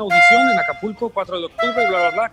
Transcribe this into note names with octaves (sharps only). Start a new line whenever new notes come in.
F5
E5
F5
F5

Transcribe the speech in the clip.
audición en Acapulco, 4 de octubre, bla, bla, bla,